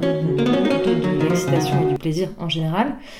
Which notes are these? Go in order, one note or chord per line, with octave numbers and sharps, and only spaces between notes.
C#4 F#4
F#4
A#3
B3
C#4 F#4
D#4
C#4
F#4
A#3
F#3 F#4
D#3
F3 F#4
C#3
D#3 F#5
C#3
F#4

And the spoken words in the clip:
Mhm. Plutôt de l'excitation et du plaisir en général.